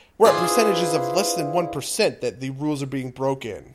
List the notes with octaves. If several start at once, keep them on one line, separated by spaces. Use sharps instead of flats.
D4 E4 F4 G#4 B4 C5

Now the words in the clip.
we're at percentages of less than one percent that the rules are being broken,